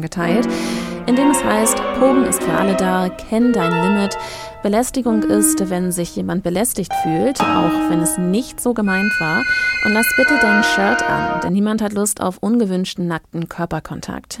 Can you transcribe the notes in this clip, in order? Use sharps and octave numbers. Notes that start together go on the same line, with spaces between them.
E3 F#3 A#3 D4
F3
C4 C#4 F4 C5 A#5
G#3 B3 C4 C#5 D5
F#3 G3 C#4 D4 F#4 C5
C4 D#4 D#5 E5
A#4
A4 E5
A#4 A5 A#5
B2 E5
E5
D#4
G5
D#4 G#5 D#6 E6
F#6 C7 D#7
D#4 F4 A#4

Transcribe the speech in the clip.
geteilt, in dem es heißt, Pogen ist für alle da, kenn dein Limit. Belästigung ist, wenn sich jemand belästigt fühlt, auch wenn es nicht so gemeint war. Und lass bitte dein Shirt an, denn niemand hat Lust auf ungewünschten nackten Körperkontakt.